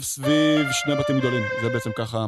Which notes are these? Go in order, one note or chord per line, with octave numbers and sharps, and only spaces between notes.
D5
F5
D5
C5